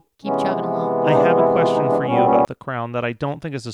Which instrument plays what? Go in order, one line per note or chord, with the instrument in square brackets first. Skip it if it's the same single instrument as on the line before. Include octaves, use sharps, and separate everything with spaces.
[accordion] C3 E3 G#3 B3 C#4
D#4
D4
E4
F4
D#4
D4
A#2 G3 B3 C#4
C4
C#4